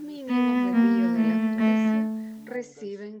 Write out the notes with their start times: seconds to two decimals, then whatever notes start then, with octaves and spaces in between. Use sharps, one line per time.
0.29 B3
0.73 A#3
1.16 A3
1.59 A3